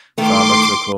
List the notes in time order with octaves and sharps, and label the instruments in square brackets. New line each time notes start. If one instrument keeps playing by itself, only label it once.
[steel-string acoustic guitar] A2 D#3 A3 [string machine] C6 D6